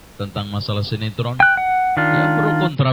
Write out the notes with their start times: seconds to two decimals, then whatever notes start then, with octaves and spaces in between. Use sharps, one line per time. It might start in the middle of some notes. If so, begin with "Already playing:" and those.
1.40 G5 F#6
1.57 F#5
1.97 D#3 D4 F4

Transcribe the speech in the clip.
tentang masalah sinetron. Ya pro kontra